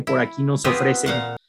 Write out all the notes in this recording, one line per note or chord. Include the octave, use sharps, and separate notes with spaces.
E4
B3 C4 F4 G4 G#4 B4
A#2 F5 F#5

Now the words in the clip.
por aquí nos ofrecen.